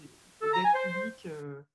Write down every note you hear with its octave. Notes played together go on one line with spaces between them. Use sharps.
A4
A#5
G#5
C5